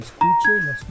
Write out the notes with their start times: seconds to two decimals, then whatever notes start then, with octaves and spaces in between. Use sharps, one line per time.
0.21 A#5
0.45 G#6